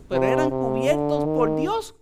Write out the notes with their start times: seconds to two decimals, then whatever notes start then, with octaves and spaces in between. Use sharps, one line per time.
0.13 C3
0.51 C3
0.88 D3
1.26 D#3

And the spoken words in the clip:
pero eran cubiertos por Dios,